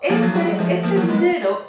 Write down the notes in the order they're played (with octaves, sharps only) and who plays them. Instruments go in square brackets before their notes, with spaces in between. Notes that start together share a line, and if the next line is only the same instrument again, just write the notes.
[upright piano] F3 [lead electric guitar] A#3
[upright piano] F#3
[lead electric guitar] F#3 [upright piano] G3
[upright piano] G#3
[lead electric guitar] F3 [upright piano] A3
[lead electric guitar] F3 [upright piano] A#3
[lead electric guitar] F#3
[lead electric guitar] G#3 [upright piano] B3